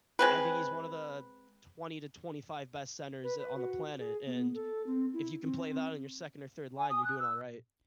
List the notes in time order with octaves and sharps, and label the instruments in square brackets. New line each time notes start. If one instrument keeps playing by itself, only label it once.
[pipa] G#3 C4 B4
[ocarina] B4
B4
F#4
G#4
B3
A4
C4
E4
C4
[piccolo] G#5
D#6
F#6
E6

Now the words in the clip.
I think he's one of the 20 to 25 best centers on the planet. And if you can play that on your second or third line, you're doing all right.